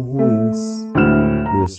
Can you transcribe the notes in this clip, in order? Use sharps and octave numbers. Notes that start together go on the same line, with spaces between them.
A3
D2 A2 G#3 F6 E7
A#5